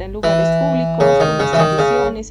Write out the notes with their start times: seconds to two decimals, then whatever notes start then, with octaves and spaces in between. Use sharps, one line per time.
0.23 E3
1.00 C#3
1.20 D#3
1.40 C#3
1.53 E3
1.59 D#3
1.78 C#3